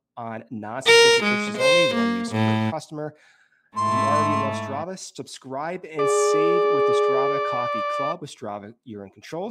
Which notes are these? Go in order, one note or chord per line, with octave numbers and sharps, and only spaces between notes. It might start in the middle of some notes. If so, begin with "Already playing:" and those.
A#4
G#3
C5
A#3
A2
G#2 A3 E4 C6
G#4 D5